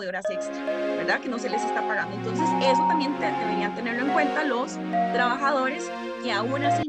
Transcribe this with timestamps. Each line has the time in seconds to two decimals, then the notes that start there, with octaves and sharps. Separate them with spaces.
0.25 G#3 C#4 F4 C5 D#5
0.67 D#5
1.10 G#3 C4 F#4
1.53 G#5
1.95 A#2 F#3 C4 F#4
2.39 A#5
2.53 G#5
2.67 A#5
2.80 C#3 F#3 C4 F4 A#5
3.23 G#5
3.65 G#3 C4 F#4 A#4 C#5
4.09 F#5
4.51 F#3 A#3 D#4
4.93 F5
5.37 A#3 F4 C5
6.21 A#2 G#3 C#4 F4 C5
6.64 F5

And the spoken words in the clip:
de horas extra. ¿verdad? Que no se les está pagando. Entonces, eso también deberían tenerlo en cuenta los trabajadores que aún así